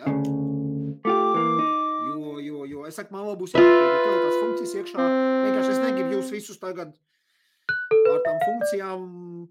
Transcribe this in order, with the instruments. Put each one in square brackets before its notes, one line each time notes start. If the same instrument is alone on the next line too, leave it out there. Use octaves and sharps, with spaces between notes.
[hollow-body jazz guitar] D2 C#3
[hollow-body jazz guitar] A3 F4 G4 [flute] D6
[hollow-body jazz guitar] E3 A#3
D#4
[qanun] F4 E5 [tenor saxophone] B4
[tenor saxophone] C4
[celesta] F#6
A4
B4
E5
F5
D5